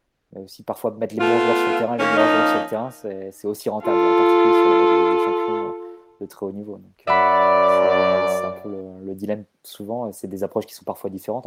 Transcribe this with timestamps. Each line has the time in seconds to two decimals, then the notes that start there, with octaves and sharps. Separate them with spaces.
1.20 A3 B3 F4
1.99 D#3 A#3 C#4
2.17 F3 A#3 C#4 D#4
3.83 F4 A4
7.07 F#2 D5 E5 F#5 B5